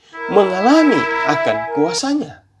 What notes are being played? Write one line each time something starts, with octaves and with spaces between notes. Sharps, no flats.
E4 A#4
E5
G#5
A#4
A#4
E5
G#5
A#4